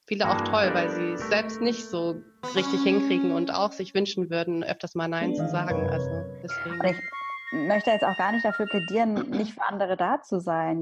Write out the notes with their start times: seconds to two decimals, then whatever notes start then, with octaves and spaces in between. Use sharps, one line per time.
0.24 G2 E3 G#3 A#3 F#4
0.63 G3 B3 D4 A4 A#4 D5
1.20 A3 A#4
2.43 B3
2.57 C#4
5.21 G#3 B3 D4
5.38 D#3 E3 D#5 F5
5.70 F#2 C3 A#4 B4 C#5 G#6
6.49 F6
6.71 A#6
6.88 C7
7.12 C#6
7.47 A#6
7.83 F7
8.07 A#6
8.49 F6
8.66 F7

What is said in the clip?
viele auch toll, weil sie es selbst nicht so richtig hinkriegen und auch sich wünschen würden, öfters mal Nein zu sagen. Also deswegen. ich möchte jetzt auch gar nicht dafür plädieren, nicht für andere da zu sein.